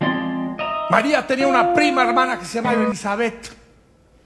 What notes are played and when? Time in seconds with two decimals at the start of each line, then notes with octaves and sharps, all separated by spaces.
0.01 F3 G#3 C4 D5 C6
0.59 D#5 E5 A#5
1.41 F4
2.65 A3 B4 D#5